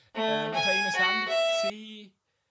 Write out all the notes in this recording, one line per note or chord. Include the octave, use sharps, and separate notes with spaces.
A3
G#5
F#4
E5